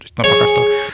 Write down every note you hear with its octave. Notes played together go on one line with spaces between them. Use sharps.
G#4 C#5